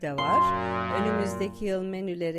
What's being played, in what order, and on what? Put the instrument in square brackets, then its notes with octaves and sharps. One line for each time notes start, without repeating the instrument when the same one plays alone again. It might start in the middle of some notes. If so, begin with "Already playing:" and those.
[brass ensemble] F#2 A#2 [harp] C6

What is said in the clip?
de var. Önümüzdeki yıl menüleri